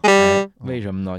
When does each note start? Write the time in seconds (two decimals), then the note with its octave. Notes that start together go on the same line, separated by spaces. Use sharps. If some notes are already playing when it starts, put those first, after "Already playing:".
0.04 G#3
0.08 G3